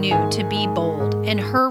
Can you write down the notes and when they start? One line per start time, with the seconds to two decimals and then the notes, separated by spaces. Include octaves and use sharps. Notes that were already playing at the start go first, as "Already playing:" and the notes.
Already playing: G#2 D#3
0.11 G#2 G#5
0.56 G#3
1.00 G#2